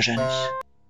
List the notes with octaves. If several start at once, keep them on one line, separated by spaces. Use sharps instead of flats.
C3 C5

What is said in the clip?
Janus.